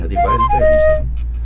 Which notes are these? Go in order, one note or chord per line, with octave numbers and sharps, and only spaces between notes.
F5
C6
C6
G#5
D#5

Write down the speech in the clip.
Já dei várias entrevistas. né?